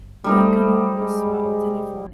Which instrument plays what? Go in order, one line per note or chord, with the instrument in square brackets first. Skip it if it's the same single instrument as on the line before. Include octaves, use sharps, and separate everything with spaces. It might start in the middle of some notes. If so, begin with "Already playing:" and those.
[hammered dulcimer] G3 D#4 C5 [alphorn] A3
[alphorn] G#3